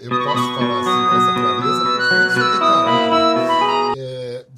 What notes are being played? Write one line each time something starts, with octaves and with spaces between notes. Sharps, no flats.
B2 D#6
C#6
B5
B2 C#6 D#6
B2
F#3 D#6
F#3
B2
B2 E6
B2
F#6
F#3
B2 E6 F#6
E4 D#6
A#3 B5
E4 E6
B2
B5
G#4
A#5